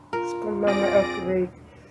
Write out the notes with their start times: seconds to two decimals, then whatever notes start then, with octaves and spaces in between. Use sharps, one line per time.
0.13 F4 A#4
0.67 C4 G#4 D5 A#6 D7